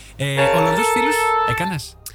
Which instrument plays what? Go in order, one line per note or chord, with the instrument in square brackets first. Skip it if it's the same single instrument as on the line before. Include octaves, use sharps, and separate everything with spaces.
[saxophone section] C#3 C#4 [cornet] A#4 [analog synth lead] A5
[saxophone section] A4 [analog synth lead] A5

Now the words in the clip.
Ε, Ολλανδούς φίλους έκανες;